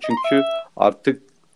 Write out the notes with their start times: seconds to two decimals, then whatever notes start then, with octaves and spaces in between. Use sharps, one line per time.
0.03 D#5
0.10 A#5
0.17 C6
0.24 E5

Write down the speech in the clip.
Çünkü artık